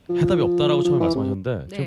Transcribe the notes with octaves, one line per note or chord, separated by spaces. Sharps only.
F3
F3
E3
C3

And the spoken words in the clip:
해답이 없다라고 처음에 말씀하셨는데 지금 네.